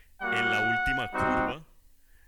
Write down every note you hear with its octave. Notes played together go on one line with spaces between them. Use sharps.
G3 A#3 F#4 F#5
G3 C4 D#4 F#4